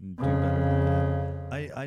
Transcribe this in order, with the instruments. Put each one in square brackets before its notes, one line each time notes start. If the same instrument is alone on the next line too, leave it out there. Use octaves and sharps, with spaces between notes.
[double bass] F2 C#3